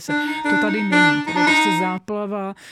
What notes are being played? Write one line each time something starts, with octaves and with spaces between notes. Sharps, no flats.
D4
D#4
D4
D#4
D4
D#4
D4
D#4